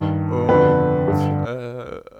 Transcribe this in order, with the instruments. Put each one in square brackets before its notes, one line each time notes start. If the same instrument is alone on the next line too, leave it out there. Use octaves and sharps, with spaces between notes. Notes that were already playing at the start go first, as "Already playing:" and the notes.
Already playing: [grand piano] G2 D#3
F2 D3 B4
G2 D3